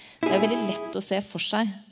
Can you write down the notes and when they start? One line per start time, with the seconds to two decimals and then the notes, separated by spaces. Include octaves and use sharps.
0.23 E4 G#4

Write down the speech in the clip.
Det er jo veldig lett å se for seg